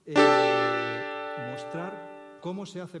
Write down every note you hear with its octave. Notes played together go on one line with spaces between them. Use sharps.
D4 G4 A4